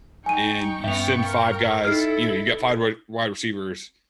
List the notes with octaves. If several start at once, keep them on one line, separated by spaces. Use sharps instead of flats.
D#4 G5 G#5 C#6 D#7
G2 B3 C#4 E5 F7
A#4 F5
D#4 E4 A4 F6 C7